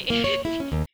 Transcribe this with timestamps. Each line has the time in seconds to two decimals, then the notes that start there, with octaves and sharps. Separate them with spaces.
0.10 A#3
0.24 C#5
0.45 E4
0.60 C#4
0.72 D#2